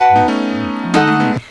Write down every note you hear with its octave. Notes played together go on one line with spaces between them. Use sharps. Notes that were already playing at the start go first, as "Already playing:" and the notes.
Already playing: F#4 B4 F#5 A5
B3 D#4
A3 C#4
G#3 D#4 A4 D#5 F#5
A3
G#3 B3